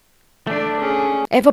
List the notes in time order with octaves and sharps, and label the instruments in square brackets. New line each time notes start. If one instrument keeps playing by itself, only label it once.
[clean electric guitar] A3 D4 [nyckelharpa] D5
[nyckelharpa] C#4 G#4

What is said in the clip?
Eva